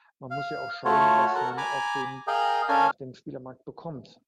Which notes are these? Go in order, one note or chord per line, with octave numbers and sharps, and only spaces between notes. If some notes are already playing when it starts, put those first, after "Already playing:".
F5
A3 F4 F#4 A4 C#5
F#4 A4 A#4 F#5
G#5 A#5 B5 D6
G#4 A#4 D#5 F5 G5
C#4 D4 A4 A#4 F5 G#5